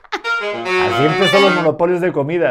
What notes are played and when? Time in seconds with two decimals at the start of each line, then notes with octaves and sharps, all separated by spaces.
0.25 A#4
0.40 G#3
0.52 A#2
0.65 F#3
0.88 A#2
1.08 F#3
1.22 D5
1.33 C#4
1.45 D#3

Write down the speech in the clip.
Así empezó los monopolios de comida.